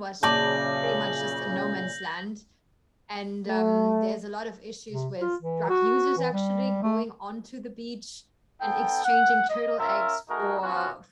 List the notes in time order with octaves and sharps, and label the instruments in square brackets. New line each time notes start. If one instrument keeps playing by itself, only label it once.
[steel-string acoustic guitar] F#2 A#2 [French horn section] C#3 [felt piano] A5 D6 [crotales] G6 A#6 F#7
[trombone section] A3
[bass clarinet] C3
F4
E3
F#4
E3
G3
A3
[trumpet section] B3 D#4 A4 G5
F#5
D#5
C#4 F4 A#4 E5
A3 D#4 F#4 G#4 A#4
B3 C#4 F4 F#4